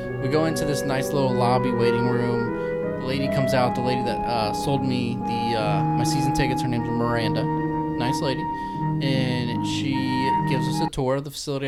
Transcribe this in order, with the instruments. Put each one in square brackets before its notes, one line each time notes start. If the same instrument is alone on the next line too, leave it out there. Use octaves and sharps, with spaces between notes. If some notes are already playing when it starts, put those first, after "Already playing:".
Already playing: [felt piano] B2 G3 [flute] C#5
[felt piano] G4
B3
G3
[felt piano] B2 [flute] B4
[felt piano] G4 [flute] A#4
[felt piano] G#3 [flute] A#4
[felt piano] E3 [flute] B4
[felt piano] G2 [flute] D#5
[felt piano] C#4 [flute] E5
[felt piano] G#3 [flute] G#5
[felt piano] E3
G2
C#4
[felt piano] A#3 [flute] G#5
[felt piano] D#3
E2
C#4
[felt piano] A#3 [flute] A#5
[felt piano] D#3
E2
C#4
G3
D#3
G#2
G#2
[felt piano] G3 [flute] A#5
[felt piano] D#3 [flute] A#5
[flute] G#5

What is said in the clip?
We go into this nice little lobby waiting room. The lady comes out. The lady that uh, sold me the uh, my season tickets. Her name's Miranda. Nice lady. And she gives us a tour of the facility.